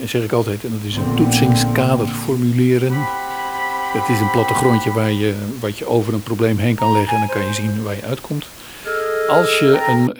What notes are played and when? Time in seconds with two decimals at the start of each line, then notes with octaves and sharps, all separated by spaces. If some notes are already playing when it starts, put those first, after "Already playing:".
0.94 A#1 A#2 D3 B3 C4
2.91 C4 G4 F#5 G5 B5
6.79 A#5
7.08 G#5
7.28 C5
8.86 G#4 A4 D#5 E6 F6
9.74 A4 G5 A#5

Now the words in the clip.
zeg ik altijd, en dat is een toetsingskader formuleren. Het is een plattegrondje waar je, wat je over een probleem heen kan leggen en dan kan je zien waar je uitkomt. Als je een